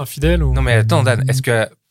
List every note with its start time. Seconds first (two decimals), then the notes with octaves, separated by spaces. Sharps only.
0.23 B1
0.71 A2
1.19 C3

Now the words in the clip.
infidèles ou... Non, mais attends, Dan, est-ce que